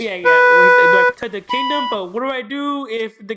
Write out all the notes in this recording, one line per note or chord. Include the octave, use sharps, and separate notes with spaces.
B4
B5